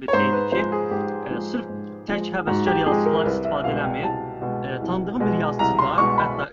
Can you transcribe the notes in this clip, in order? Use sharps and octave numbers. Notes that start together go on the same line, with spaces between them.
C#5
G#2 C5
B4
F3 G#3 C5
G#4
G#2 G4
F3 G#3
G#2
F3 G#3
G#2 F#4
G4
F3 G#3 G#4
A#4
C2 B4
E5
B2 G#3 F5
G5
C2 A5
B2 G#3
C2
B2 G#3
C2 A#5
C6
B2 G#3 C#6
B5